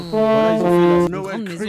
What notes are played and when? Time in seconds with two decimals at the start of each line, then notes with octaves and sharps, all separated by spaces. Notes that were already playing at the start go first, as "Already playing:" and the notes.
0.13 A3
0.60 F3